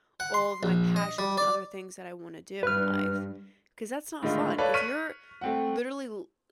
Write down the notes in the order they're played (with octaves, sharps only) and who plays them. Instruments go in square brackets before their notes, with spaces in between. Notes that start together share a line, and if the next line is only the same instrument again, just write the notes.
[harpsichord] F#5
C6
A#1
D#5
G3
D5
[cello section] G2 [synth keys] B4 F6
[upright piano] A2 D3 D#3 G#3 D#4 F4
A4 B4 C#5 D5 F5
C#6 F6 F#6 B6 D#7
A3 C4 F#5